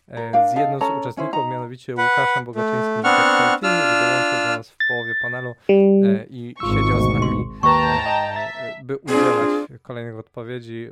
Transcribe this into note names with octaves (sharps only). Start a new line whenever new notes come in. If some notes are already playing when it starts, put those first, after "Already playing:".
A#4
D4 A#4 F5
D#4 A4 F5
C#4 A4 A5 A#5
C#4 E4 C5
D#4 A#5
B4 F#5
A3
B3 C4 D4 F#5 C#6 F6
D4 F4 E6 F6
A6
G3
G#1 F4 C#6 E6
D2 G#2 B2
C6
D#2 B4 G5 A5 A#5 C#6
D#5
E5 A6
C4 D4 F4 G#4